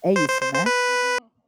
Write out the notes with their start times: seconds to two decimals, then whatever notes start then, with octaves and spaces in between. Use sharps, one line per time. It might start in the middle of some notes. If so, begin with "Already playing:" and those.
0.16 C5
0.29 C5
0.42 C5
0.54 C5
0.66 B4